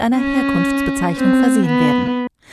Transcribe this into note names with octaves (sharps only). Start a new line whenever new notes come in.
C#4
C4
B3